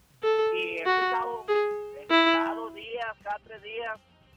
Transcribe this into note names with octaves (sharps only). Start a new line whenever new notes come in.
A4
F#4
G#4
E4